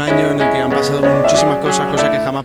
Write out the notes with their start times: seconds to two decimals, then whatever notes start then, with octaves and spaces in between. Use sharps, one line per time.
0.07 G#3 C#4 E4 C#5
0.40 G#3 C#4 E4
0.70 C#3 G#3 B3
1.03 C#3 G#3 B3 C#5
1.13 D5
1.24 E5
1.34 F#3 C#4 G#4 D5
1.66 F#3 C#4 G#4
1.93 D5
1.97 D3 A3 E4 A4 E5